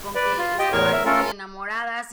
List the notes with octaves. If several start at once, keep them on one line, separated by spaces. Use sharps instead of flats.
B4 D5
F4
G4 D#5 G5
E2 A2 A#4 C#5 C#6
A#4 E5
A3 C#4 F4 A4 A#4